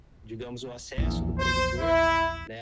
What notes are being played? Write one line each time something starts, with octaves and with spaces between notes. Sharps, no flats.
A#1 E2
C5
E4